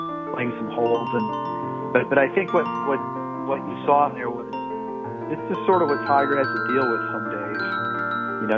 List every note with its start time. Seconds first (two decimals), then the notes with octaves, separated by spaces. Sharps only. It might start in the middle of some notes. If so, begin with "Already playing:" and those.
Already playing: E3 D6
0.09 D4
0.26 A4
0.43 A#3
0.60 E3
0.77 D4
0.86 A#5
0.94 C3 C6
1.07 A#5
1.11 A3
1.20 A#5
1.28 D4 C6
1.45 F3 A#5
1.63 C3
1.80 A3
1.96 F3
2.14 F4
2.31 A#4
2.48 A#3 D6
2.56 C6
2.65 F3 A#5
2.75 C6
2.82 F4
2.99 C3
3.16 C4
3.34 E4
3.50 G3
3.67 C3
3.84 C4
4.01 A3
4.19 G4
4.35 A#4
4.53 C4 A#5
4.70 A3
4.87 G4
5.04 A#2
5.21 E4
5.38 A#4
5.54 A3 C6
5.72 A#2 E6
5.89 E4 G6
6.06 A#2 F6
6.19 E6
6.23 E4
6.32 E6
6.41 A#2 G6
6.56 A3 F6
6.69 E6
6.75 A#2
6.82 F6
6.91 E4
7.09 A#2
7.25 D4
7.43 A#2
7.55 G6
7.60 G3 F6
7.72 E6
7.77 A#2
7.85 E6
7.94 D4 F6
8.11 A#3 E6
8.28 G4